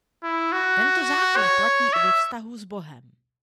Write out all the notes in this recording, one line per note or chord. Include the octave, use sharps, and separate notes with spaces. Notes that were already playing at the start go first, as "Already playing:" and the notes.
E4
F#4
C#5
E5